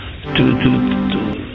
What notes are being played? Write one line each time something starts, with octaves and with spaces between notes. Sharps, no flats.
D3 G3 C4